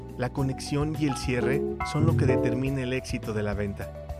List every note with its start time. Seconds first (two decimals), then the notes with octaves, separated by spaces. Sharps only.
1.09 G#5 E6
1.40 G#3 F4 G#4
1.80 F#5 B5 C#6 E6 C7
1.99 G2 A#2 C#3
2.28 D4 F#4 A4 C5 E5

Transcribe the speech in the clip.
la conexión y el cierre son lo que determina el éxito de la venta.